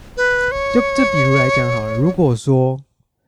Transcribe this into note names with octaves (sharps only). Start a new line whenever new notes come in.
B4
C#5